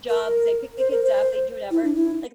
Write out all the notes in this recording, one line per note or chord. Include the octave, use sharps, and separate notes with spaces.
A#4
C5
A#4
C5
E4
D4
E4